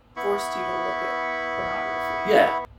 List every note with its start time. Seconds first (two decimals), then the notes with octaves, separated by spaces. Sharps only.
0.16 B3 E4 B5 C#6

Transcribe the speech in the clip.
forced you to look at pornography. Yeah,